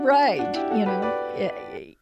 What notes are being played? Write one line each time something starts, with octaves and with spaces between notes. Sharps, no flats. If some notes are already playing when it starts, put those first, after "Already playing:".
Already playing: D4 F#4
D4 F#4
E4 G4
F#4 A4
G4 B4
B4 D5